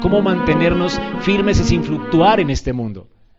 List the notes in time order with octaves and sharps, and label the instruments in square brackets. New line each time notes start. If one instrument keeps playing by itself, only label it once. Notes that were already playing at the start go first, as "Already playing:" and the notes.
Already playing: [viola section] A#3
[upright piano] F#3 A3 D4
[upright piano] F3 [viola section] B3
[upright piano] G#3 C4 F4 A4
[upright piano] F3 [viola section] C#4
[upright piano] G#3 C4 F4 A4
[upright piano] F#3 [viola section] B3
[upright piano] A3 D4 G4
[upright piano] F#3 [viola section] A#3
[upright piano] A3 D4 G4
[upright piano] A2 [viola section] B3
[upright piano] F3 A#3 C#4 F4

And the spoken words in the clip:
¿Cómo mantenernos firmes y sin fluctuar en este mundo?